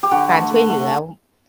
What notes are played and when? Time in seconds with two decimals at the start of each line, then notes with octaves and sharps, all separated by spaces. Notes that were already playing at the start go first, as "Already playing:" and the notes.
0.03 G4
0.11 D3 F#4
0.32 A3
0.51 A3
0.70 A3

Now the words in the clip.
การช่วยเหลือ